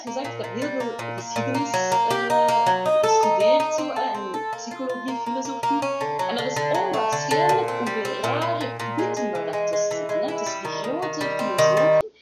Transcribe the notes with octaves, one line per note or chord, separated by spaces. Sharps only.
A#3
A#2
A#2
G3
A#3
A#2
A#3
A#2
A#3
F#3
A#3
G4
D#4
A#3
F#3
D#4
A4
D#4
D#4
D#4
C4
A4
C4
A4
A#3
F4
F4
A#3
A#3
A#3
A#3
C#4
D3
F#3
D3
D3
F#3
A3
D3
D3
A#2
C4
G3
C4
A#2
A#2
A#2
A#2
G#3
G#3
E3
G#3
G#3
E3
G#3
E4
G3
D#3
D#3
D#3
G3
C4
D#3
G3